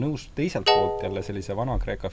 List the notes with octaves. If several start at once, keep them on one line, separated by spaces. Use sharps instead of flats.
G#4 B4 D#5 F#5 A5